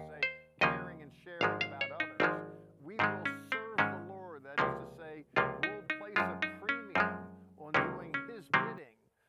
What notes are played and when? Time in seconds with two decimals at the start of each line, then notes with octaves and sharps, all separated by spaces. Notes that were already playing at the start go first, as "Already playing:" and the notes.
Already playing: D#2
0.23 C5
0.61 D#2 C#3 F3 A#3 D#5
1.41 G#1 G#2 F3 G#3 F5
1.61 F5
1.81 C#5
2.00 D#4
2.20 G#1 G#2 F3 G#3 C4
2.99 G#2 D#3 G#3 C4
3.25 C#4
3.52 C4
3.78 G#2 D#3 G#3 C#4
4.58 C#2 C3 F3 A#3
5.36 C#2 C3 F3 A#3 F4
5.63 D#4
5.90 D#4
6.16 F#2 F3 G#3 F4
6.42 D#4
6.69 C#4
6.95 F#2 F3 G#3 C4
7.74 C#2 C3 D#3 F#3 A#3 C#4
8.14 C#4
8.54 C3 D#3 F#3 A#3 C4